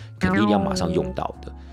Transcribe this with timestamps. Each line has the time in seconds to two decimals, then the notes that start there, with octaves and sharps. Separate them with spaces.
0.23 F#3
0.33 G3
0.40 G#3
0.56 G3
0.71 F#3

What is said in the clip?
肯定要马上用到的。